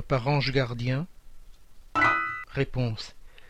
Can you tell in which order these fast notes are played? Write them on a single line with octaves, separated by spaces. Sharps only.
E6 F#6 B6 D#6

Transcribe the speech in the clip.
par ange gardien? Réponse.